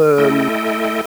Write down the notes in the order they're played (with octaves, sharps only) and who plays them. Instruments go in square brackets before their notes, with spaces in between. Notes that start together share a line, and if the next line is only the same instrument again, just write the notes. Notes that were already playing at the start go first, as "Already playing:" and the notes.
[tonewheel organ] A3 E4 A4 D#5 G5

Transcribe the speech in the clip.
euh,